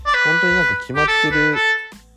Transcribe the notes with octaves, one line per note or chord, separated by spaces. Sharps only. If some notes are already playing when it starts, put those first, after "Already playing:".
D5
B4
G4
A4
B4
A4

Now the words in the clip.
本当になんか決まってる